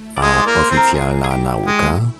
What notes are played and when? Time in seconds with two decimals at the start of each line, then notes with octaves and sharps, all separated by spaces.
0.17 D5
0.22 G#3 D#5
0.33 C5
0.40 D5
0.46 A#3
0.58 C5
0.70 C4 G#4
0.77 A#4
0.94 G#4
1.24 G#4
1.31 G4
1.66 G#3